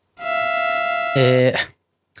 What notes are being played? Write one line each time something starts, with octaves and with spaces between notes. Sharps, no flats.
E5 F5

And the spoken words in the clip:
えー